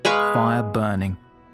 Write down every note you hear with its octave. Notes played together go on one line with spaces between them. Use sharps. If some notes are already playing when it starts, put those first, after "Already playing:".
G#3 B4 F5 C#6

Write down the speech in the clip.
Fire burning.